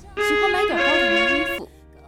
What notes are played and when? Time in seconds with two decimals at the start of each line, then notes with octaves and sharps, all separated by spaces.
0.17 G#4
0.73 F4 C#5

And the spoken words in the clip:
喜欢买点高档的衣服，